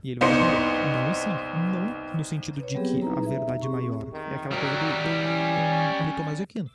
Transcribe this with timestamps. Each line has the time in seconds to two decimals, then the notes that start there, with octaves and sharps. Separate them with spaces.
0.21 C2 B3 D#4 C5 C6 C#7
2.59 B4 C#5
2.75 F#3 G3 B3 C4 G4 G#4
3.02 D#4 E4 B4 A#5
3.26 E5
3.62 C4 G4 G#4 C#6
4.13 D#3
4.51 F#3 G3 A#4
5.26 C#4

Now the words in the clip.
E ele vai responder: Não e sim. Não no sentido de que a verdade maior é aquela coisa do, do, do Tomás de Aquino.